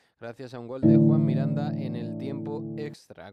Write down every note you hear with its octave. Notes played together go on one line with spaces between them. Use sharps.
A2 D3 E3